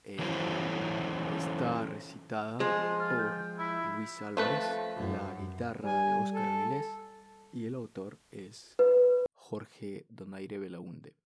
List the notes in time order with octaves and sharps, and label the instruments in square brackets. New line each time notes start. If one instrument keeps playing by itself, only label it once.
[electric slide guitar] E3 F#3 C#4 E4 A4 C5
[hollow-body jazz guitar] F3 G#3 [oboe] C6
[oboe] F4
G5
E4
[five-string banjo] F3 A3 B4
[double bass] F#2
[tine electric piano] G3 [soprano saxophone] G#5
[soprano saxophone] A4
[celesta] B4